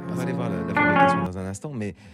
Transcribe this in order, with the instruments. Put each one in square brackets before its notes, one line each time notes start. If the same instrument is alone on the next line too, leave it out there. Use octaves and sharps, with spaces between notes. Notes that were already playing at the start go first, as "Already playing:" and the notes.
Already playing: [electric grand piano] C#3 F3
C#3
A3
[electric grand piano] F3 [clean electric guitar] D4
[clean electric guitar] C#4
[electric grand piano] C#3